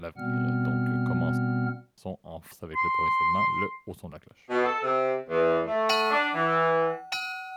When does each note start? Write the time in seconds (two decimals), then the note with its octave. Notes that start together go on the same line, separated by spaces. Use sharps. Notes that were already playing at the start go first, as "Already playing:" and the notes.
0.17 B2 G3 B3 C4 F#5 F6
2.75 C6
4.50 B2
4.63 A4
4.82 C3
5.29 E2
5.66 A3
6.10 D4
6.34 E3